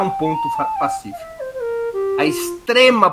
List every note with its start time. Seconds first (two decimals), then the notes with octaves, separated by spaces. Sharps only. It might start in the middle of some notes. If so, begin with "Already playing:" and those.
Already playing: G5
0.23 A5
0.33 A#5
0.54 A5
0.75 G5
1.11 F5
1.18 E5
1.40 C5
1.53 C5
1.60 A#4
1.93 G4
2.25 F4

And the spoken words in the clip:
um ponto pacífico. A extrema